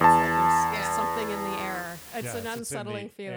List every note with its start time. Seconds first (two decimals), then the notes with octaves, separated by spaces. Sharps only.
0.01 E2 A5